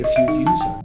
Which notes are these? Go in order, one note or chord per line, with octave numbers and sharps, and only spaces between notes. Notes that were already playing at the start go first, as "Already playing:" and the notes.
D#5
E5
D#4
A5
G5